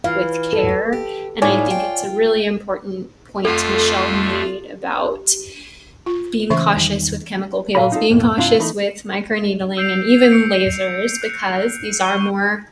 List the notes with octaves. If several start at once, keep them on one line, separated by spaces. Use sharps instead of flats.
E3 F5
A4
G4
A2 D#4 F4 C#5 D5 G#5
F4 G5
F2 A3 F4 A4
F4
C#3 E3 E5 C#6
E2 D#3 G3
A#2 A4 F5 G#5 A#5 B5
D#4 F4 A4
B1 F2 A2
G2 C3 D4 E4 F4 C6
E3 A3 D#4 B5
E6 G6 C7 D7 F7
E6 C#7 D7 F7
F#6 C#7
C#6 D#7 G7